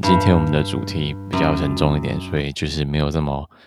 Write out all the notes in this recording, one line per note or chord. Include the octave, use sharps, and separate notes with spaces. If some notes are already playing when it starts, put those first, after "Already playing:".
G2
F#2